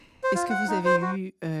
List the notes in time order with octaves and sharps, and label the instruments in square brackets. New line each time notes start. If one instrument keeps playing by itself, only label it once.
[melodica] C5
F4
F#5
D#4
C5
F#4